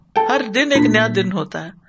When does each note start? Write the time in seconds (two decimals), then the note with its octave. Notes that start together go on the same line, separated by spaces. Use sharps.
0.16 A4 G5
0.75 A#2 D4 B6